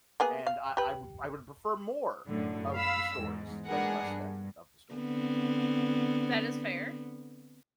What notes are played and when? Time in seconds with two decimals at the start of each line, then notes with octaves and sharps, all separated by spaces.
0.20 A#3 B3 G#4
0.47 F5
0.77 G4 B4
2.27 F#2 A2 D3
2.74 F5 B5 E6
3.17 E2 G#2
3.65 G#3 B3 D4 G#4 A#4 F#5
4.03 G2
4.93 D3 B3 C4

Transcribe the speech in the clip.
And I, I would I would prefer more of the stories than less than of the stories. That is fair.